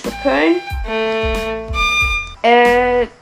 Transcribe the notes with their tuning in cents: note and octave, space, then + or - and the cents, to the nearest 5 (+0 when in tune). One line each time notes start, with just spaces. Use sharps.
G5 +25
A3 +15
D6 +40